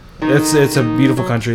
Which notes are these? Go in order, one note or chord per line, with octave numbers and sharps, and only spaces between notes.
D#3 D#4
D#4
F#3